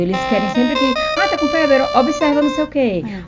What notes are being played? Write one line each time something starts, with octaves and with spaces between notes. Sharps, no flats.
C4
D#4
C5
D#5
D5
D5
C5
A#4
C5